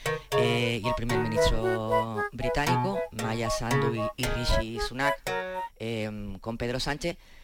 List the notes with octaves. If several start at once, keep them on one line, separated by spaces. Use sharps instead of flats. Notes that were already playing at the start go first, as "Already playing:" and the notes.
D#3 B4
C#3 D#5 A#5 C#6
B4
D#5 A#5 C#6
D#3 F#4
B4 E5 B5
F#4
B4 E5 B5
G#4
B4 E5 G#5
B2 G#4
B4 E5 G#5
B2 G#4
D#5 G#5 C#6
C#3 G#4
D#5 G#5 C#6
D#3 G#4
C#5 E5 B5
G#4
C#5 E5 B5
F#3 A#4
A#5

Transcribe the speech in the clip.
eh, y el primer ministro británico, Maya Sandu y, y Rishi Sunak, eh, con Pedro Sánchez,